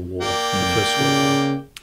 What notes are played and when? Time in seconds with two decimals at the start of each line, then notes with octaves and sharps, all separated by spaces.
0.21 A#3 D5 G5
0.98 C#3